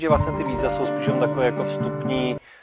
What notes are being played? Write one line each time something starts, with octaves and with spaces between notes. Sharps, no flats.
D3 C6
A#5
C6
G3
A#5
D4
F5
D4 D5
D3
D4
G3
D3
D3